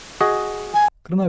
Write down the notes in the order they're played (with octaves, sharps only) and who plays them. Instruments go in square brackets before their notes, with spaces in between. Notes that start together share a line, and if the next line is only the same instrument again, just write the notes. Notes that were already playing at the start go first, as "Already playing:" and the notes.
[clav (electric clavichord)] F#4 G#4 D#5
[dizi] G#5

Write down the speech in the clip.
그러나